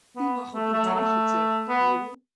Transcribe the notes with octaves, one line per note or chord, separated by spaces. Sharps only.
B3
A3
A3
F#3
A3
B3